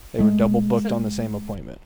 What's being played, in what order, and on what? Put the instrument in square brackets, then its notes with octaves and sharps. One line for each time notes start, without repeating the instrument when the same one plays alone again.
[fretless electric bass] G#3 A3